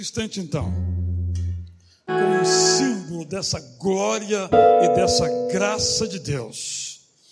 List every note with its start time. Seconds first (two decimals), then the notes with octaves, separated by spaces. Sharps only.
0.61 F2 F#3
2.09 E3 A3 F#4 G#5
4.52 B3 A4 A#4 D5 F5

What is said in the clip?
instante, então, como um símbolo dessa glória e dessa graça de Deus,